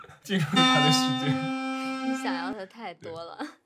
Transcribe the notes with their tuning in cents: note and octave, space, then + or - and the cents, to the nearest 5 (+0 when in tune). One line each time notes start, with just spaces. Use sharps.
C4 -30
C4 +15